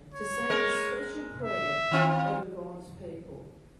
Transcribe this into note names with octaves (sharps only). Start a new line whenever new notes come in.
C#5
G#3 A#4
E5
D#3 C4 F4